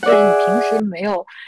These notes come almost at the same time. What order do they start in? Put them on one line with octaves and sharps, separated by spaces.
F#5 D5 E5 G#4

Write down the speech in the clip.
就是你平时没有